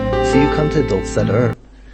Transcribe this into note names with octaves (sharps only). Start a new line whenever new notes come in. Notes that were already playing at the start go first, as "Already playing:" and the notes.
Already playing: A1 A2 F#3 A3 C4 D4
G4
A4
A2 E3 A3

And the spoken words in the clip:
So you come to adults that are